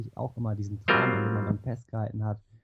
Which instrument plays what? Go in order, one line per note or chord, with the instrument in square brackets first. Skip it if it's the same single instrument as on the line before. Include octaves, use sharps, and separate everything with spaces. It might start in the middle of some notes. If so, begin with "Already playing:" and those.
[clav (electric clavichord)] F#3 G3 C4 F4 A#4 C5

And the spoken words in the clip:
ich auch immer diesen Traum, an dem man dann festgehalten hat